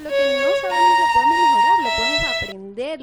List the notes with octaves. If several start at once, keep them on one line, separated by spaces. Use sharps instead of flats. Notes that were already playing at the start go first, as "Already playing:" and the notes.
C#5
A#5
A#5
E5